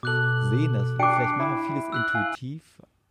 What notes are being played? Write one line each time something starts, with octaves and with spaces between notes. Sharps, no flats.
B2 A4 D6 F#6 F#7
D4 G5 D6 F#6 C7 D7
E4
E6 F#6 F#7
F5 G#5